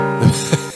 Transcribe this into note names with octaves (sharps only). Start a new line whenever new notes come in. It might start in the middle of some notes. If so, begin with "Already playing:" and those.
Already playing: C#3 G3 A#4 A#5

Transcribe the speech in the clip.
对不对